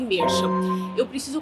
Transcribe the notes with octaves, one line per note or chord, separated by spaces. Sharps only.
F#3 C5 A#5 C6